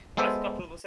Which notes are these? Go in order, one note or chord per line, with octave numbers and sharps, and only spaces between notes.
G#3 B3 A4 C5 E5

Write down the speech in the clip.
que quase que a pronúncia